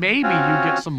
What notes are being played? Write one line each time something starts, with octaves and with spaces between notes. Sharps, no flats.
C4 C#4 F4 F#4 C#5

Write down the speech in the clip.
maybe you get some